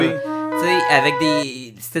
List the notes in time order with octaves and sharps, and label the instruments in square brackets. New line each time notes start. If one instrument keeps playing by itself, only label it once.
[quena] C#5
D#4
[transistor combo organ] B4
[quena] G#5
D#5